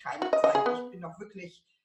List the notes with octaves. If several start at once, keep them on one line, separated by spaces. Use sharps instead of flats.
F#4
D#5
D#5
G#4
B3